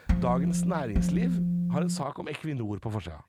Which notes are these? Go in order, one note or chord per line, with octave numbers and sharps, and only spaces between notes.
F3
F3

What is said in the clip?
Dagens Næringsliv har en sak om Equinor på forsida.